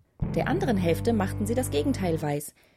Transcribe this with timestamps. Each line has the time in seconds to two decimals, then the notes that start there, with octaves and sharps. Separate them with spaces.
0.22 G1 C#3 E3 G#3
0.73 G1 G2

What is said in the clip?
Der anderen Hälfte machten sie das Gegenteil weiß,